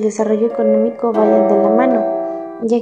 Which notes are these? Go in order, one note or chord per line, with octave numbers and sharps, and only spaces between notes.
D5
C#5 F5
E3 F#3 G4
G4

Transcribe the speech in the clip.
desarrollo económico vayan de la mano, ya